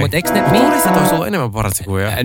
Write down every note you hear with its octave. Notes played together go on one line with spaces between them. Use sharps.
C2 B2 D#4 E4 B4 F5
F#3 D4